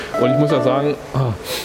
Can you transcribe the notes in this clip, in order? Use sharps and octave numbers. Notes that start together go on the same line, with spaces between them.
D3 E5
A3 D4 D5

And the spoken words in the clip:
Und ich muss ja sagen, ah,